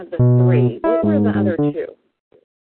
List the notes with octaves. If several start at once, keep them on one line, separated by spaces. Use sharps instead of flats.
B2
B2
E4
G#2
G#2
D3